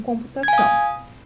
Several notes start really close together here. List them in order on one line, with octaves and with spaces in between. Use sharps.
G#6 G#5 F5 D#6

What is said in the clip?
Computação.